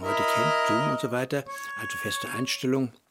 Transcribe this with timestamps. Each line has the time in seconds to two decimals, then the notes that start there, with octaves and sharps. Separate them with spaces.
0.02 E4 A#4 D#5
1.47 C#5